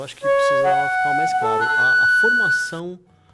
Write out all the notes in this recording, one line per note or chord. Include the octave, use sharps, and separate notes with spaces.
C#5
F#5
A4
F#6